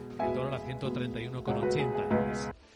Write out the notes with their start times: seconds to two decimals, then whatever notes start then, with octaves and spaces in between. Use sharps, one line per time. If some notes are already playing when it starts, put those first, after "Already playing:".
Already playing: B2 G#3
0.19 B2 G#3 B3 E5 G#5
0.83 B2 G#3 B3
1.47 C#2 B2 G#3 C#5 F#5
1.63 F#4 B4
1.79 G#4
1.95 G#4
2.10 C#2 B2 G#3 F#4 B4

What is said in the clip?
el dólar a 131,80 yenes.